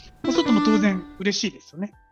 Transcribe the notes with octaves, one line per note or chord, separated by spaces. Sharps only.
E4
B4
D4